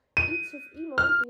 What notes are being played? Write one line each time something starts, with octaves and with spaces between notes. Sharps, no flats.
D#7
F6